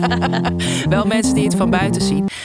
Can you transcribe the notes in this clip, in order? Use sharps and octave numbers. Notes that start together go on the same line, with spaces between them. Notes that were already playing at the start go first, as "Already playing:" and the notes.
Already playing: F3
F2
C3
F2
C3
D#2 D#3
A#3
G3
A#3
D#2 C4
D#3
F3
G3
C2 A#3
G3
A#2 D#3
F3
C2 G3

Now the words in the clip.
Wel mensen die het van buiten zien.